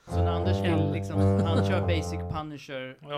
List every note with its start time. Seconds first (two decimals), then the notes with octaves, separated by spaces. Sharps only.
0.09 F2
0.44 G2
1.14 G2
1.48 G2
1.83 F2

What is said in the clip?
Så när Anders vill En. liksom, han kör basic punisher Ja.